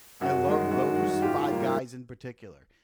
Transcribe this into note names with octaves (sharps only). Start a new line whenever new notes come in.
F#2 F#4
D#3 G#3
F#2 F#4
D#3 G#3 F#4
G#2 F4 G4
D#3 G3 A#3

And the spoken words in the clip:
I love those five guys in particular.